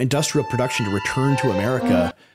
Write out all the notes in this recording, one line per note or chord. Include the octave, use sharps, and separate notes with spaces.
A5
B5 F6
C5 G5 A#5
E2 A#3 B3 C#5 G5